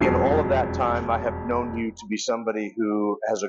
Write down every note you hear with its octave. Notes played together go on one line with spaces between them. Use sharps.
E1 F2 F#3 C#4 C7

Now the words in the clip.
in all of that time, I have known you to be somebody who has a